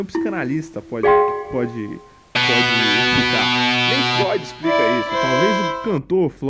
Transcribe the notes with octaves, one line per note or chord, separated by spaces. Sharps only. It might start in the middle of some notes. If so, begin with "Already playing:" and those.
E4
G#4 D5 F5 G5 C6
B2 B3
E4 D5
E4 C5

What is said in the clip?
um psicanalista pode, pode, pode explicar. Nem Freud explica isso. Talvez o cantor